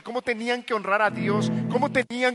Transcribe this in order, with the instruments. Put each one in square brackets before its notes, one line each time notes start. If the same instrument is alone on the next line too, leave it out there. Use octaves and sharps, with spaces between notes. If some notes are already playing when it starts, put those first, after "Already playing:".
[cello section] B2 E3 A3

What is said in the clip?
cómo tenían que honrar a Dios, cómo tenían